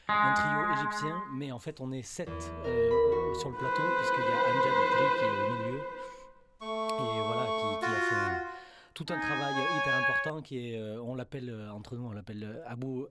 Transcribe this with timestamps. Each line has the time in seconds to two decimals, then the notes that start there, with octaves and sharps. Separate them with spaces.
0.09 G#3
2.26 E2
2.64 A#4
2.91 B5
3.12 F#4
3.56 B4 C5
6.61 A3 C#6
7.82 F4 F#4
9.09 D#4 G#5
9.55 C#5